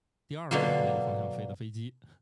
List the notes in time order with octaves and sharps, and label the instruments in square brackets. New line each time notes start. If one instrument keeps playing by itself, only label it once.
[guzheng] B2 D3 F#3 A#3 F4